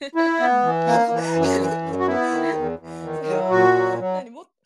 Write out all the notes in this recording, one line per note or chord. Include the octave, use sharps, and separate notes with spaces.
E4
B3
E3
A#3
E3
F#2
E3
F#2
F#4
B3 E4
D#3
E2
E2
D#3
F#3
A#2 F#4
F#3
F#3